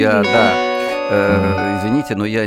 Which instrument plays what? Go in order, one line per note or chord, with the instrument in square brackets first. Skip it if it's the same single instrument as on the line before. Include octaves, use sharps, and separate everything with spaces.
[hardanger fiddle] B3 F#4 [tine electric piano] B4 [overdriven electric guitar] C#5
[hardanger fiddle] D4 D#6
[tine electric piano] F#2 G#3
F#5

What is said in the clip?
я, да, да э, извините, но я